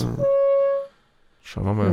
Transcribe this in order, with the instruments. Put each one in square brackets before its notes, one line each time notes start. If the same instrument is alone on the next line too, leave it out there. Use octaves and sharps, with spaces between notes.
[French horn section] C#5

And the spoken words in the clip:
Äh, Schauen wir mal.